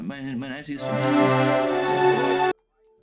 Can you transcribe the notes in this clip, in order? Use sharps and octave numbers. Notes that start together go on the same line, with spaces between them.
C3 C4 D4 E5 C7
C#3 F#4 A5 A6